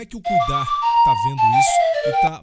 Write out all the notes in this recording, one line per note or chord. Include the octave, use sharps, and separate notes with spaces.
F5
D6
D6
D6
A#5
A5
G5
F5
E5
D5
A#4
G5